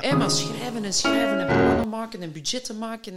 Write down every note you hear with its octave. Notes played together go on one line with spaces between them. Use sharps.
G#1 C#3 D#6
C#4 E4
D#1 F#2 G#3